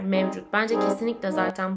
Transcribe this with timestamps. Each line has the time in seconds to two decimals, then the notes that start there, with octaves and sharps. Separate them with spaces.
0.12 G3 C4 D#4 G#4
0.70 G3 C4 D#4 G#4
1.30 A#2 F3 A#3 D#4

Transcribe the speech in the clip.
mevcut. Bence kesinlikle zaten